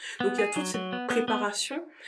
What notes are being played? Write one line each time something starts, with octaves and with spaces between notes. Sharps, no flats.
B3
G#4
F#3
F#3
B3
B3
B3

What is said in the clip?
Donc il y a toute cette préparation